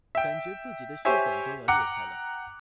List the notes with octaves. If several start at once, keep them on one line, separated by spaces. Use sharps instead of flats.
E5 G5
G4 C5 C#5 E5 G#5
F#5 G5 A#5 D6 F#6 C#7